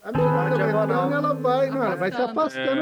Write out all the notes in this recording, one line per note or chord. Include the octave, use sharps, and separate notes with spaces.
D#3 C4 G#4 A4 B4